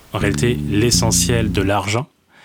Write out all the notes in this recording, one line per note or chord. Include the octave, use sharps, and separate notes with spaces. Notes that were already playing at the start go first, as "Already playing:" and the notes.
D2
A#1 F2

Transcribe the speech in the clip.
En réalité, l'essentiel de l'argent,